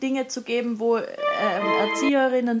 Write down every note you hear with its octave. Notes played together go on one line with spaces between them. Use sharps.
D5
E4 A4 D#5 C6